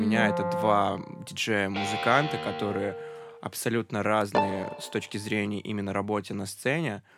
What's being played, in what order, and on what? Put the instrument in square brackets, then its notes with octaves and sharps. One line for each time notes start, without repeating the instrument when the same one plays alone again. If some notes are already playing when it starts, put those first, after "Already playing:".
[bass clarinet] F3
[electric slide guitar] A#4 F5 G5
[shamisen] D5 F5 A5